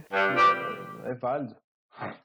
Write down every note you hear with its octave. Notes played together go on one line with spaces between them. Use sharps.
G2
F3 C4 G4 B4